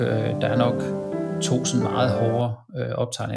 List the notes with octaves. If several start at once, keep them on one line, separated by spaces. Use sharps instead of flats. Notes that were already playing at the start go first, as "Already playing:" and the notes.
Already playing: A2
D3 D5
G2
D3 C5
A3
G3
C4
G3 D4
G3
E3 E4
G3
G3
G3
G2 A4
C5
G2
D5
A2 D5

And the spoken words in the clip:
øh, der er nok to sådan meget hårde øh, optegninger.